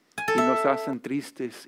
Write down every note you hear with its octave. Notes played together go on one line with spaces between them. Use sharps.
G#5
A4
E5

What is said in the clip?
y nos hacen tristes.